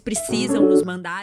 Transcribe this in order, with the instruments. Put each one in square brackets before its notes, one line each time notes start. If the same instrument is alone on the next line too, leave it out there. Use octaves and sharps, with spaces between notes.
[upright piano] E5
B2 F#3 G#3
[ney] C#4 [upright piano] D4 A4 C#5
[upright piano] C#4 [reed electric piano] D4 F#4 [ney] A4